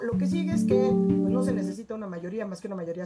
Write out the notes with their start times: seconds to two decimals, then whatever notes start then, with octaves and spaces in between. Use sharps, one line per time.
0.12 F#3
0.32 D4
0.52 A3
0.71 G4
0.91 F#3
1.10 D4
1.29 F#3
1.48 D4